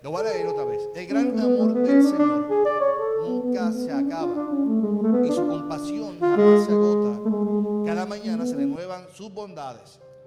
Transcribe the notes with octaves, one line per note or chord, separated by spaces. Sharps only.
A4
G#4
C#4
B3
A3
B3
A3
B3
C#4
D4
D4
G#4
D5
C#5
A4
B3
B3
A3
B3
C#4
D4
F4
D4
C#4
A3
G#3
G#3
A3
B3
D4
F4
D4
F4
G#3
G#3
A3
G#3
G#3
G#3
A3
B3
C#4